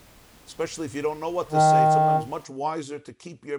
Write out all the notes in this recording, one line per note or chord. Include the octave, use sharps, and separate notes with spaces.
D#3